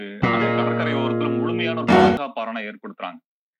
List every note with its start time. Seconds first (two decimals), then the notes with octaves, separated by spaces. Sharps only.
0.23 A#2 F#3 A#3
0.40 F4 G#4 D#5
1.89 E2 G2 A#3 F#4